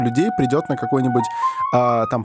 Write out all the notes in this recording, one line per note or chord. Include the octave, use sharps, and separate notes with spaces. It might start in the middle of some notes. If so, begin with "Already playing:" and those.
Already playing: F#5
F#5
A#5
C6
C#6
D#6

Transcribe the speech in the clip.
людей придет на какое-нибудь э, там